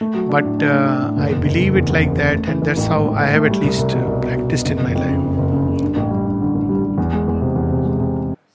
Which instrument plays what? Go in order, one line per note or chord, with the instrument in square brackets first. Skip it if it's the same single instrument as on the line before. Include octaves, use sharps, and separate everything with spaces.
[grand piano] A3
F#3
D4
A2
D4
A3
D4
A2
F#1
E2
F#1
F#1
E2
E2
F#1
C#3
A3
E3
E3
A1
G#2
A1
A3
A3
G3
C2
C2
B2
C2
B2
B2
B2
F#1
F2
F2
C#3
F#1
F#1
C#3
F#1
G2
A1
G3
G2
D3
A1
G3
G3
E2
G#3
E2
C3
E2
C3
G#3
C3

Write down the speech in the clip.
but uh, I believe it like that, and that's how I have at least uh, practiced in my life. The thing is that when you don't take money